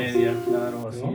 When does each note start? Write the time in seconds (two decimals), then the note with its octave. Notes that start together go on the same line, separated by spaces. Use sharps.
0.15 F4
0.46 F4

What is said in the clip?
media, claro, así ¿No?